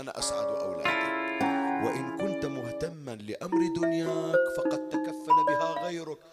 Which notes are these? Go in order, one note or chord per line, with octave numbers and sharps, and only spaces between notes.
C#3 D5
E4 F4 A4 A#4 E6 A6
E3 C#4 F#5 G5 A#5
D5
E4
E5
F#4
C5
D#4
D#4
B5
D5
F5